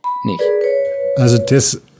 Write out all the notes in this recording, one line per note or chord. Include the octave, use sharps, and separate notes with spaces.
B5
G#4 A#4 B4 D5
B4 C#5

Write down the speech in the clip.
nicht. Also das,